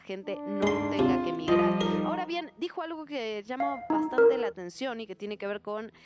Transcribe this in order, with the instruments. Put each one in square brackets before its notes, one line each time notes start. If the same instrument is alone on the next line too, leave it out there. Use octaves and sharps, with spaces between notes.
[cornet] D4
[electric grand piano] G#2 [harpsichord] G#3 C6
[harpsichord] C3 [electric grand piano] F4
[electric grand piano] F3 G3 [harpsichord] F4 [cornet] D#5
[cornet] D#4 [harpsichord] A#4
[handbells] F5
D#4
A#4